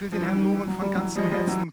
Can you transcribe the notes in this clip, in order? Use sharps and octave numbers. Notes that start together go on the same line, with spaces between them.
F3
E3 G3
D#3
E3
F#3
G3
E3 F#3
F3 G3 G#3
F3 G3
E3 F#3